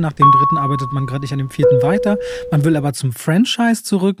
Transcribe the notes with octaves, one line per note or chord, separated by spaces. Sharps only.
C#6
B4